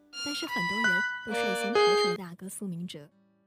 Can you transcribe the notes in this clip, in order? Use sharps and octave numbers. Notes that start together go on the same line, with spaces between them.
F6
B5
F#6
A#3 D5
G#4 G6 C7